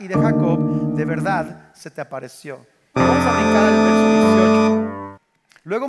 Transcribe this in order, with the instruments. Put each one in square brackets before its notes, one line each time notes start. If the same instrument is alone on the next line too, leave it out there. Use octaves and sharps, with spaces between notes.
[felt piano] D2 D#3 A#3 D4 D#5 D6
[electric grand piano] F2 C3 [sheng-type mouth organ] D4 D6 D#6
[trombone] A3
[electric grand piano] G2